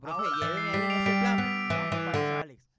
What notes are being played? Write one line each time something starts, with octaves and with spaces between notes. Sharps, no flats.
D6
E6
F6
G6
E3 A6
C7
G3 B6
D7 F7
G3 B6 D7
B3 B6
E3
E3
D3